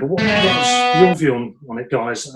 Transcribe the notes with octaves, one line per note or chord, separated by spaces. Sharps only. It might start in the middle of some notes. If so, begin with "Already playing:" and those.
A3
G#3
F#4
B3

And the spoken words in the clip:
But what, what was your view on, on it, guys?